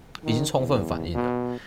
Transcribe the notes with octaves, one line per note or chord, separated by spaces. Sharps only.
D#3
E2
B2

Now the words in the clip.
已经充分反映了，